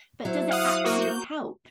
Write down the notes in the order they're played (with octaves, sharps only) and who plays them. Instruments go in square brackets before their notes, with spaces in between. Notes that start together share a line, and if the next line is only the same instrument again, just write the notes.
[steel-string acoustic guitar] F#3 E4 C5
[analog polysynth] F5 F#5 D#6
A#3 F#4
G6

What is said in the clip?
but does it actually help?